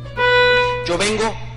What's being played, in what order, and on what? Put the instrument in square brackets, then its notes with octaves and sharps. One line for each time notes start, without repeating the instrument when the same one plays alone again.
[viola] B4